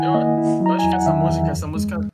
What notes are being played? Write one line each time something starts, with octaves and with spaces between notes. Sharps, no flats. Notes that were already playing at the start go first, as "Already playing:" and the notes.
Already playing: D#3 E4 F#5 G#5
A#3 D#5
E4
F#3
A#5
E2 G#5
F#5
D#3 E5
E2
F#2
G#3